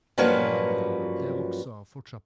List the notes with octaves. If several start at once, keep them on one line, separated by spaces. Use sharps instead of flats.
G2 F3 F#3 A#3 C#4 B4